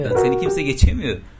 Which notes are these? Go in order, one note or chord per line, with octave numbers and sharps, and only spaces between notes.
B4
F#4 A#4
G4